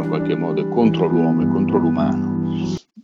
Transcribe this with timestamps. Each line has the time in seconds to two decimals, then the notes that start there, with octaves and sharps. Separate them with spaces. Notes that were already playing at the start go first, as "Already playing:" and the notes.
Already playing: E3 G3 D4
0.20 D4
0.50 G3
0.80 E3
1.10 B3
1.40 G2
1.70 B3
2.01 G2
2.31 E3
2.61 F#3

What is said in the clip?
in qualche modo, è contro l'uomo, è contro l'umano.